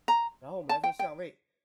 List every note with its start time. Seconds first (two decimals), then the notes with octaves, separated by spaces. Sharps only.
0.08 A#5
0.69 A5
0.84 G5
0.99 G5